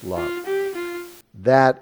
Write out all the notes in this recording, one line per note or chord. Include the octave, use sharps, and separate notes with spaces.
F4
G4
F4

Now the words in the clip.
love. That